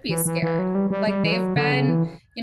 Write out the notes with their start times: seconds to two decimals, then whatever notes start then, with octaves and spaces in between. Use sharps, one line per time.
0.09 E3
0.26 E3
0.42 E3
0.59 F#3
0.75 G3
0.91 G3
1.07 G3
1.24 E3
1.32 F#3
1.56 D3
1.72 C#3
1.89 E3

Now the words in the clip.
be scared. Like they've been you